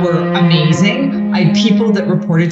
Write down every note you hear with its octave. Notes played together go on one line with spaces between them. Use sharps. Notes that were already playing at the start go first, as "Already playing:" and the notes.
Already playing: F3
G#3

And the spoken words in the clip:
were amazing. I had people that reported